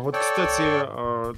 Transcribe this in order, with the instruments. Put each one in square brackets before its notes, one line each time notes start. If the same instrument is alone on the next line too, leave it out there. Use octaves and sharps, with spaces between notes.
[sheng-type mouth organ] A4 C#5 D5 G5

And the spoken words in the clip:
вот, кстати, э,